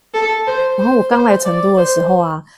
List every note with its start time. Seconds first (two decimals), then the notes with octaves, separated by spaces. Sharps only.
0.14 A4
0.47 C5
0.79 C5
1.12 C5
1.45 D5
1.78 C5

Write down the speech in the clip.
然后我刚来成都的时候啊，